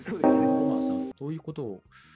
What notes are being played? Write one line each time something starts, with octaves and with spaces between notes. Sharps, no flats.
C4 D#4 G4 A#4 C#5 G5